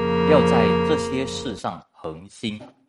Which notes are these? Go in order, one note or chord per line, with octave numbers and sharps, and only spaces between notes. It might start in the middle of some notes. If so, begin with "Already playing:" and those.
Already playing: F2 C#3 F3 A#3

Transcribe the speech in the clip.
要在这些事上恒心